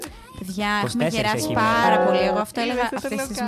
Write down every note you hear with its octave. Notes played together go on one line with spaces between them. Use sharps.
A3 C4 D#4
C#3 F#3 B4 C5 F5 G#5 A5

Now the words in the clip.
Παιδιά, 24 έχουμε γεράσει έχει η μέρα. πάρα πολύ. Εγώ αυτό Είδες, έλεγα δεν το αυτές λέω τις καν.